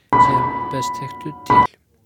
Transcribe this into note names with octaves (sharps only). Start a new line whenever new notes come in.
B5
B5